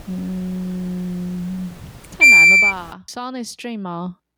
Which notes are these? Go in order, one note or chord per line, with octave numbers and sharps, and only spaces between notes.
D7